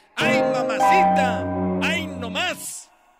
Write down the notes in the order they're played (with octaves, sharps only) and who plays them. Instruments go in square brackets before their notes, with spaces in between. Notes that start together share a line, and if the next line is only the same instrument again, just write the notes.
[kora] D#3 C4
[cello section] F#2 [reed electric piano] D#5 B5 [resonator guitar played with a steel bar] G5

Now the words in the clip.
¡Ay, mamacita! ¡Ay, nomás!